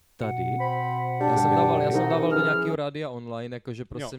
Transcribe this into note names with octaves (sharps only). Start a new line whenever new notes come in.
B2 F#5
C4 B5
G3 D4
C2 D#4
E3 F3 C#4 G#4 F6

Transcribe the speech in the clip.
tady, Já jsem, dával, já jsem dával do nějakého rádia online, jakože prostě Jo.